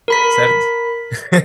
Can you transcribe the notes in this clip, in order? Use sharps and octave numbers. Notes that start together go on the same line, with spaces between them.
A#4 B5 B6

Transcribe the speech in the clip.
certo?